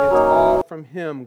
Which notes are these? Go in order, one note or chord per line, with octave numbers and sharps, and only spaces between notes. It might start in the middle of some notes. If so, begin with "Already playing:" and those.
Already playing: C#4 C#5
F#3 A#3 D#4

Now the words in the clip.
It's all from Him.